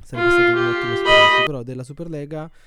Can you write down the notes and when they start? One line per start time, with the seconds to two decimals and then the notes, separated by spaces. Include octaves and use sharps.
0.15 F4
0.55 G4
1.05 D#5 B5